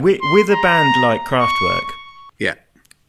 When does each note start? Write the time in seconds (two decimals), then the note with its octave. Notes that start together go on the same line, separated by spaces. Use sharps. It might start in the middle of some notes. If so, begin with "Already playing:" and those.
0.22 C6
0.51 A#5
1.41 C#6